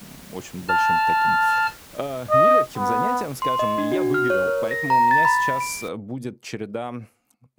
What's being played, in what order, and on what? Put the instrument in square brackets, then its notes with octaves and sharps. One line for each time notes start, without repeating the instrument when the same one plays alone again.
[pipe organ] A5 F6
[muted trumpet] D#5
B3
[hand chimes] C6
D#5
D4
F#4
F6
C#5
A#4
A#6
A#5
A6
B5
D7